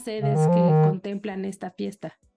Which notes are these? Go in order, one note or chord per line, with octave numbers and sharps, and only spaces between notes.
C#3
D#3
F3
D#3